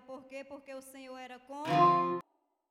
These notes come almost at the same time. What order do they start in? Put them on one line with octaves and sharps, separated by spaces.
C3 E3 F4 F3